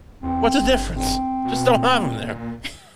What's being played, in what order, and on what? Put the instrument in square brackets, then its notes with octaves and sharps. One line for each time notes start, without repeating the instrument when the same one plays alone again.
[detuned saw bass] E2 [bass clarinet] C4
[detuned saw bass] G1
[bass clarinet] C4
[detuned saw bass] B2
A#2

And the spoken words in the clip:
what's the difference? Just don't have him there.